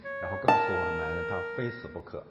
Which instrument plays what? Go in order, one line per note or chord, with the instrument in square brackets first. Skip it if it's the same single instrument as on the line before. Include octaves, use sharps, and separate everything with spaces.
[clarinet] C#5
[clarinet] A#4 [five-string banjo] A5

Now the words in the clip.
然后告诉我们他非死不可。